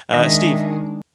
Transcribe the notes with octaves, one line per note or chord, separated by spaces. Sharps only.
D#3 G#3 D4 G#4 D#5 E5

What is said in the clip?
Uh, Steve,